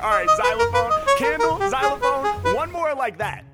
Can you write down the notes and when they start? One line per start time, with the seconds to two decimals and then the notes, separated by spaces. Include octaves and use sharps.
0.11 D#5
0.28 D#5
0.43 B4
0.59 A#4
0.74 B4
0.90 D#5
1.07 C#5
1.23 A#4
1.39 A#4
1.60 G4
1.81 G#4
2.02 B4
2.24 G#4
2.45 B4